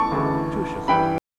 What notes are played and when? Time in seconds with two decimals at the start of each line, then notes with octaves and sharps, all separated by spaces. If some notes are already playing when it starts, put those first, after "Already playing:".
Already playing: E3 A5 C#6 D6
0.12 D2 C#3 E3
0.88 G2 E3 G5 B5